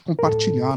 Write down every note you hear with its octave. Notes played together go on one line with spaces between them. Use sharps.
A#4
A2 A4